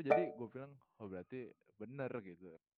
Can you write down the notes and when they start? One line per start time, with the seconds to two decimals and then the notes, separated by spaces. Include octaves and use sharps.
0.10 A4 D5 D#5 F#5 D7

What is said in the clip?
Jadi gue bilang, oh berarti bener gitu.